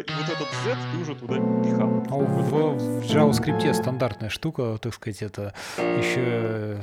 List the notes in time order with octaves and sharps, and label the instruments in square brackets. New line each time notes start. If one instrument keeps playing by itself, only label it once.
[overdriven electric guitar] D#3
C#5
B2
[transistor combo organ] B2 F#3 A3 C4
C#3 F3 G#3 G4
B3 D4
A2 D#3 F3 A3
E2 A#2 F#4
A2 F3 F#3 A4 G#5
[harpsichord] A#1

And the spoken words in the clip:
и вот этот z ты уже туда пихал. А в, в, в JavaScript стандартная штука, так сказать, это еще